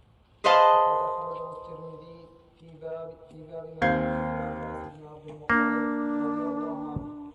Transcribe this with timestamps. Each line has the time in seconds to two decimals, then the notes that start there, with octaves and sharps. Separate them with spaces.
0.44 G#4 B4 C5 D#5 F5 A5
3.81 D#2 C4 F5 G6 G#6 C7
5.50 A#3 D4